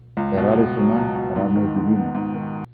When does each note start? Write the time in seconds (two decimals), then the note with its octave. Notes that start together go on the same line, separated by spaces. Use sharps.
0.17 C#2
0.37 B2
0.57 C#2
0.77 F#3
0.96 C#2
1.16 B2
1.36 G#2
1.56 D#3
1.76 G#2
1.96 B3
2.15 G#2
2.34 D#3